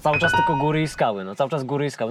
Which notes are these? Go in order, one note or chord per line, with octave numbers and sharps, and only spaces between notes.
D#7
F#6
A#5